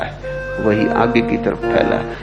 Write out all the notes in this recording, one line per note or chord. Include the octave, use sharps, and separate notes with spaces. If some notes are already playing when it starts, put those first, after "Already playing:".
C5
A#3
A#2 F4